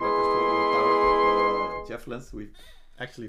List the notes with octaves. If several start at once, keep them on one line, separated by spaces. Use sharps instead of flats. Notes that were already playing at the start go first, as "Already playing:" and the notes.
G#3 B3 E4 G#4 C6